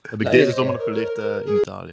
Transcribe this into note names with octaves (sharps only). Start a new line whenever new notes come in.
D#5
C#5
C5
C#5
A#4
A#4
A#4
A#4
G#4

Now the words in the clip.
Heb ik deze zomer nog geleerd in Italië.